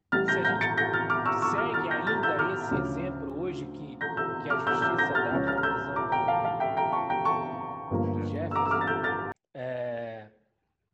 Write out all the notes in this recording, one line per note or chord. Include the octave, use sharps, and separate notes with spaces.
A1 A2 G3 F6 A6
G6 A#6
G6 A#6
A6 C#7
G6 A#6
F6 A6
D6 F6
C#6 E6
C#6 E6
D6 F6
F6 A6
G6 A#6
F6 A6
E6 G6
D6 F6
D2 C#3 F3 C#4
G6 A#6
E6 G6
D6 F6
E6 G6
E6 G6
G6 A#6
F6 A6
C#2 C#3 F3 C#4
F6 A6
F6
E6 G6
A#5 D6
G5 A#5
F5 A5
F5 A5
E5 G5
G5 A#5
A5 C#6
G5 A#5
A5 C#6
G1 G2 D3 F3 A#3
E6
A#5 D6
E6
D6 F6
A6
E6 G6
F6 A6